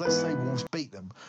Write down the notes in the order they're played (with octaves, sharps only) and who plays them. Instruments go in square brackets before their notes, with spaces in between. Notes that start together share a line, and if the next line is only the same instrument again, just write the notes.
[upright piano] G#2 E3 B3 [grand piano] B4